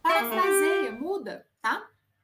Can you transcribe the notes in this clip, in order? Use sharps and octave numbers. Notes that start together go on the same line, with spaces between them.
E4
A#3
A3
G4